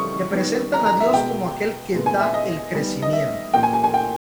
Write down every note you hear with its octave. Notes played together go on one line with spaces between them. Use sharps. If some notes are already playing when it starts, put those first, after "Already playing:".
Already playing: C#3 E3 G3 C#6 D#6
D#3 G3 B3
A#5
A#5
E5
B2 G#3 B3 G5
A#2 G#3 B3
G#5
E5
D#5
D#3 G3 B3
D#5
E5
A#2 A#3 G5
G#5
G#5
G#5
G5